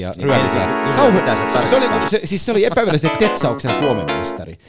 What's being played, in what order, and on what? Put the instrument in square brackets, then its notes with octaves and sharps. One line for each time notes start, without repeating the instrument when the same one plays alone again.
[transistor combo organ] A3 C#4 E4 F#4 G#4 A#4
[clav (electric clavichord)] D4 E4 A4 D#5
G#3 B3 D4 F4 C5
C#3
F#2 B3 D#4 F4 E5
D2 B4
A3 C#4 F4 A#4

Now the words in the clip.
ja Niin ryömitään. kysyä, mitä se se, oli, se, siis se oli epävirallisesti tetsauksen Suomen mestari.